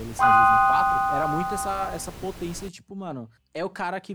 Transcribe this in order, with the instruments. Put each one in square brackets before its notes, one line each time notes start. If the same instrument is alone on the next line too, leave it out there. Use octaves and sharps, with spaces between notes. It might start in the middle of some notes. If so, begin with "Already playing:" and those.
[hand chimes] G5 C6 D#6 F#6